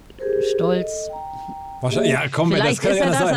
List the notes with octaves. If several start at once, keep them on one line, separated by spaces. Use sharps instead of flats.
G4 G#4 A#4 C5
A4 D#5
G5 A#5
A#3 G4 G#4 D#5 E5